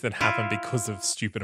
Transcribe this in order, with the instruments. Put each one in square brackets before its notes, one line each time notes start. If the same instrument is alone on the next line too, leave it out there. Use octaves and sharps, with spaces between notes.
[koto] E4 F4